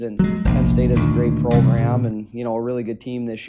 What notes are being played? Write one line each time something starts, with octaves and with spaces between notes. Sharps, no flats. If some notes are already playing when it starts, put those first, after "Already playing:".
F#3 G#3
F1 A#1
D2 A#2 D#3
C3 E3 G3
A#2 C#3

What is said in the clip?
And Penn State has a great program and, you know, a really good team this